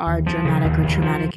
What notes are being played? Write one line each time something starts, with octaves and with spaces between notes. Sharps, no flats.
D#2
F3
C#3
D#2
D#2
F3